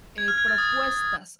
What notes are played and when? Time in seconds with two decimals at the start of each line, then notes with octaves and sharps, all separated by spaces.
0.18 G#6
0.28 F6
0.38 G#6
0.48 A6
0.58 D#6